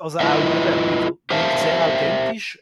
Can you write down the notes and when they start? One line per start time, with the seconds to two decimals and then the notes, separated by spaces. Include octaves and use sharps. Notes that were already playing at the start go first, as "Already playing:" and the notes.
0.20 E4 F4 B4 D#5 E5
1.30 G4 A#4 C5 E5 F5 A5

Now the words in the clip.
also auch eben wieder, wirkt sehr authentisch,